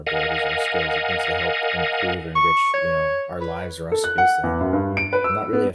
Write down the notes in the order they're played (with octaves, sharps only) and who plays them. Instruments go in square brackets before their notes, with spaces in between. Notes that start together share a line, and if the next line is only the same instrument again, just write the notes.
[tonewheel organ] A#4 D#5 F5 F#5 G#5
[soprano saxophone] C#6
C#5
B4
[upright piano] A4
F#6
F#5
E2
F#2
G2
D7
B4
E6
B3